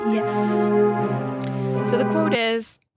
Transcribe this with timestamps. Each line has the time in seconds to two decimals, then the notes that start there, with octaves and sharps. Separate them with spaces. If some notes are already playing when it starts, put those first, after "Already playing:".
Already playing: F4 G#4
0.21 B2 G#3
0.97 C3 G3
1.74 B2 G#3 G4 B4